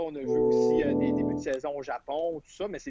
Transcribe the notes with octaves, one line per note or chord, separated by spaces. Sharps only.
B2 B3 F#4 A4
E2 B2 A3 D4